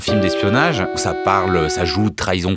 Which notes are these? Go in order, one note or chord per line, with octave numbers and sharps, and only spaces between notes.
E4 G4 D5
F#4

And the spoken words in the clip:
film d'espionnage, où ça parle, ça joue de trahison